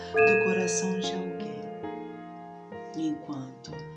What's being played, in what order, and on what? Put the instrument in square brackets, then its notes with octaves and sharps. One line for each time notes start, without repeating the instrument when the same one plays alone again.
[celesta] A4 F5 G#6 D#7 E7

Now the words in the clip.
do coração de alguém. Enquanto